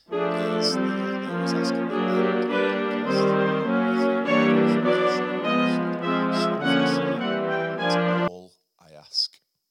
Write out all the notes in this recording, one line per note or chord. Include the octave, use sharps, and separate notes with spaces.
F3 A3 D4 G#4
A4
G3 C4
F3 A#3 C#4
F#3 A#3 D4 G#4
G4
G3 A#3 D4 B4
D#3 G3 C4 C5
C5
F#3 A#3 C#4
E3 G3 A#3 D4 C#5
F#3 B3 D4 D5
F3 G#3 B3 D#5
F3 G#3 C4 E5
E5
D3 F3 A#3 C#4 F#5
E3 G3 C4 F#5
G5
F3 A#3 D4 G#5